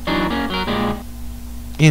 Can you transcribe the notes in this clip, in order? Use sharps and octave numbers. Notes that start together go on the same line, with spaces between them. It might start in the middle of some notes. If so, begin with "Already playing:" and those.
E3 F#3 D4 D#4
A#3 C#4
F#3 A#4
A#2 G3 G#3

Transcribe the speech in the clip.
E